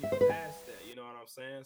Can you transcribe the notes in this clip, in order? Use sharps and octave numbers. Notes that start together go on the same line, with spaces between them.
E5
C5
B4
G#5